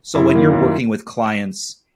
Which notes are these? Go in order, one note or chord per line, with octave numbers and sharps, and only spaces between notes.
F#2 E4
D#3 A#3
F#2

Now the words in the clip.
So when you're working with clients,